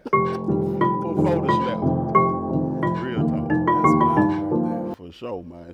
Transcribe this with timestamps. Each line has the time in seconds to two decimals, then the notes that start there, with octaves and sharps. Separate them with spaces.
0.13 F1 G4
0.48 F2 D#3 G3
0.80 F1 F4
1.15 F2 D#3 G3
1.49 F1 F4
1.82 F2 C3 D#3
2.15 F1 G4
2.49 F2 C3 D#3
2.83 F1 F4
3.16 D#2 D#3 A#3
3.50 F1 D#4
3.67 F4
3.83 D#2 D#3 A#3 G4
4.01 F4
4.17 G2 D#4
4.51 F3 A#3